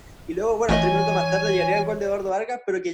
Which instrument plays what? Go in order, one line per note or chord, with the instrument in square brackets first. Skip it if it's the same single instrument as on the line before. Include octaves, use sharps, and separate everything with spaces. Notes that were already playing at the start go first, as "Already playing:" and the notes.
[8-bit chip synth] G#1 A3 D#5 [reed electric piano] E3 [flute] C#5 [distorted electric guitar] G#5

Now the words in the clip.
Y luego, bueno, tres minutos más tarde llegaría el gol de Eduardo Vargas, pero que